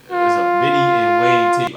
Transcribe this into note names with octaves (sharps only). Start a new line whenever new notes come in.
F4